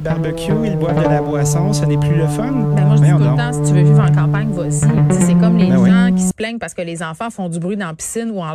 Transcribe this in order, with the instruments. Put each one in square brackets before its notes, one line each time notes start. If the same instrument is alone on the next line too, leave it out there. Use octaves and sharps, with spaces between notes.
[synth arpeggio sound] E3
D#3
D3
D#3
D3
D3
D3
D#3
D3
F#3
F3
F#3